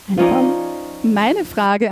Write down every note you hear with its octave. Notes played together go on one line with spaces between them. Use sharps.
F3 C#4 D#4 D5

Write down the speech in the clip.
einbauen. Meine Frage